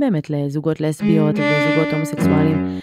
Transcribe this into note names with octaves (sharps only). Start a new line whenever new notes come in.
G#3
D4
F#2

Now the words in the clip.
באמת לזוגות לסביות וזוגות הומוסקסואלים.